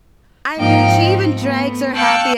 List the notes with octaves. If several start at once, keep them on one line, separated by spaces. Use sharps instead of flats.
G#2 F3 A#3 D#4 F5 G5
C4
A3 B3
F5 G5 A5 C#6 E6 F#6